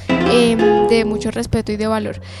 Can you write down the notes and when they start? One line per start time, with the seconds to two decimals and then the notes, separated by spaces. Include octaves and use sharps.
0.09 F2 C4 E4
0.21 F4
0.25 E3 E4 G4
0.42 E3
0.59 E2 F4 G#4
0.77 E2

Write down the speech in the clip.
em, de mucho respeto y de valor.